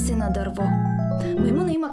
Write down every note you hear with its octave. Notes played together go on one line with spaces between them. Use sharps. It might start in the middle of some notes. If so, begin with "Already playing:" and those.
Already playing: C#2 C#3 F3 A#3
F5
A#2 F3 G#3 G5
G#5
G5
E5
C#5
F4
E2 C3 E3 G#3 G4
F4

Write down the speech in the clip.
се на дърво. Маймуна има